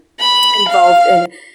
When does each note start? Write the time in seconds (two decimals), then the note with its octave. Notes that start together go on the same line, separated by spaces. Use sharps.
0.20 B5
0.69 F5